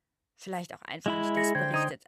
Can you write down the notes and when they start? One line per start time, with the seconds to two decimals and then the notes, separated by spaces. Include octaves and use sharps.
1.06 G#3 E4 B5
1.37 G#4 A#6 C#7
1.55 D3 C5 G5 G#6
1.74 D#4 D#6 G#6